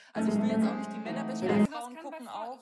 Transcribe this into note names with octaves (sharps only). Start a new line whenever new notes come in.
D#3 F#3 A3 C#4
G#3
A3
A3
G#3 C#4 G#4 C5
E3 A3 C4 D#4 F#4
F#3
E3 G#3 A3 D#4 G#4